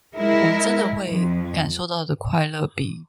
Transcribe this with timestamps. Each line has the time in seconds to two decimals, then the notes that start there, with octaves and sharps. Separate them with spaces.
0.15 G#3 E4 A#4
1.09 F2